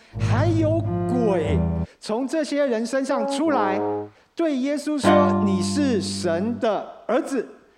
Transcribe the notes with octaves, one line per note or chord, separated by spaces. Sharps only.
G#1 A#2
F3
E2 G3
C#4
G#2
G2 E4 F4 D#5 F#5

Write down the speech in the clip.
还有鬼从这些人身上出来，对耶稣说：“你是神的儿子。”